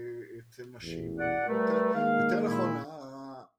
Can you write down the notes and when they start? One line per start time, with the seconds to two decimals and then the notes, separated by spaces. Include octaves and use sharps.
0.79 A1 E2
1.18 D5 F#5
1.48 G3 A3 A#4 B4
1.95 D#3 G#3 A#3 F5
2.47 A#2 E4